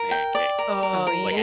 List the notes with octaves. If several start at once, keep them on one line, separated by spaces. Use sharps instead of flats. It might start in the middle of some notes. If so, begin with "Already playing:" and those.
Already playing: A#4
G5
D5
A#4
A#4
A#4